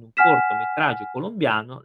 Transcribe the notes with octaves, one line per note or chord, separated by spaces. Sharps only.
F#5 G#5 F6 B6 E7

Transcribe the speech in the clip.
un cortometraggio colombiano